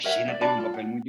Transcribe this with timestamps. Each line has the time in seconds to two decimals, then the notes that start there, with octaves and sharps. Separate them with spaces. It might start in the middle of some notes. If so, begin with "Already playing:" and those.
0.04 A#4 C#5 E5 F#5
0.25 D5 E5
0.41 D4 D5 A5 B5
0.57 F4 A4
0.74 F#5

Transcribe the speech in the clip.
China teve um papel muito